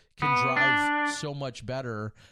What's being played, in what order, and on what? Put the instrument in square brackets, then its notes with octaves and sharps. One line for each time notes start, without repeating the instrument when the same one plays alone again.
[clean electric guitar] B3
D4